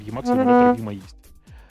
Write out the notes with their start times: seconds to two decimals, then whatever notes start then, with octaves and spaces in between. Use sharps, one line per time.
0.24 B3
0.33 C4
0.43 B3